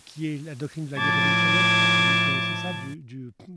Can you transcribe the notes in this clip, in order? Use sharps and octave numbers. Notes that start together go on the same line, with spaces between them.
A2 F3 A5 D6 G#6